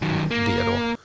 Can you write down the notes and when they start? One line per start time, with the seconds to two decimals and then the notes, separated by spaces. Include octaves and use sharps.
0.02 D#3 F#3
0.31 A#3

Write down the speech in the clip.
det då.